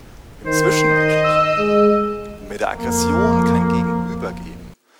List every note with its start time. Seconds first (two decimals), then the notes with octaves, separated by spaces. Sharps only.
0.46 D#3 C5
0.93 D#5
1.24 E6
1.58 G#3
2.77 F2 A#3